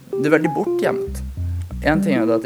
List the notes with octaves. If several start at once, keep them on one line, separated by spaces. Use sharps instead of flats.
G4
D#4
G#5
F4
G4
C2
F2
B1
G3
E4